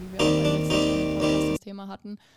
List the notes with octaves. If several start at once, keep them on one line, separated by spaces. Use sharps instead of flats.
D#2 D#3 G3 C4 D#4
D4
D#2 D#3 G3 C4 D#4
D#2 D#3 G3 C4